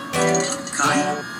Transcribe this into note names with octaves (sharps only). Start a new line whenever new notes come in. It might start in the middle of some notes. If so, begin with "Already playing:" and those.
Already playing: C#5
E3 G3 B3
D3 F#3 A3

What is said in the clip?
Kai?